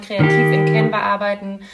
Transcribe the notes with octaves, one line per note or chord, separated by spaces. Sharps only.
D#3 G4